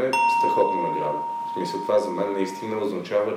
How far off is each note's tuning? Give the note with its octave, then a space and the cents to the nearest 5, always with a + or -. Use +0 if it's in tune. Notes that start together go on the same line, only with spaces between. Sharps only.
A#5 +0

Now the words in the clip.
е страхотна награда. В смисъл, това за мен наистина означава,